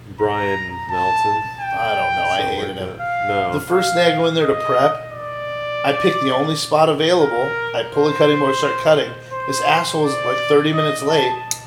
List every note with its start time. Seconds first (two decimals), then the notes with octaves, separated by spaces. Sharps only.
0.20 A#5
0.91 A5
1.60 G5
3.00 F5
3.71 F5
4.41 D#5
5.12 D5
7.22 A#4
7.92 C5
9.33 C5
10.04 D5
10.74 D#5
11.08 A5